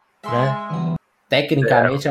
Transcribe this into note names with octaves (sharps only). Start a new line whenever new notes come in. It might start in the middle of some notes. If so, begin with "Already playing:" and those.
G#3 E5 C6 E6
D3 E3 F#3 G3 B3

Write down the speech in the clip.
né? Tecnicamente é.